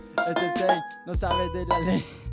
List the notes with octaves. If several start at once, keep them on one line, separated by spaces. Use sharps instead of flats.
F5
F4
G#5
B4
B5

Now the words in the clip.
El sensei no sabe de la ley.